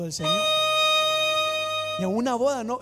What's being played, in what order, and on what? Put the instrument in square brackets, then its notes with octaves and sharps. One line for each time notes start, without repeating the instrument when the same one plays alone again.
[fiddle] D#5 D#6